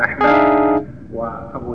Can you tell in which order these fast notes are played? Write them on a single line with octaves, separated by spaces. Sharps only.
G#4 D4 F5 D#4 E5